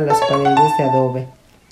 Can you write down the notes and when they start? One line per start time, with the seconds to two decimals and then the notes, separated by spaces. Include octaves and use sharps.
0.10 A4
0.22 C#5
0.33 C#6
0.45 F#5
0.57 A5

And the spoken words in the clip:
las paredes de adobe.